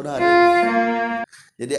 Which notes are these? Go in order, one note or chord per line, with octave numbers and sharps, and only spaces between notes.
F4
A#3